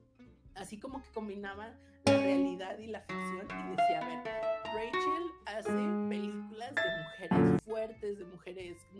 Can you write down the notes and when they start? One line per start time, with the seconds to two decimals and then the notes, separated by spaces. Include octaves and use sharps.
2.07 C#4
3.09 F#3
3.50 F#2
3.78 F5
4.01 B3
4.25 A3
4.43 E5
4.65 A#5
4.93 F#4
5.65 G#3 G#4
6.77 E5 A6
7.31 F#2 A#2 D3